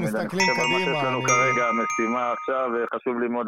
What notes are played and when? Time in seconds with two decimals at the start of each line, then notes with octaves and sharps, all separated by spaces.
0.40 A#5 B6 C#7 D#7
0.61 C#7 F7
1.28 D#6 C7 D7
1.90 D7